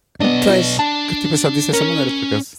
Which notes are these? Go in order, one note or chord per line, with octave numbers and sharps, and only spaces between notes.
B1 B3 D4 D#5
D4 A5
C#4 A#4